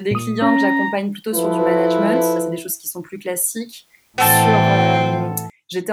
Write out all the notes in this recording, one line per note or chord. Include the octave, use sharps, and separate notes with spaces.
A#2 D#6
C#4 A#5
F3 E4 A4 B4
A2 E3 C4 F#4 A4 A5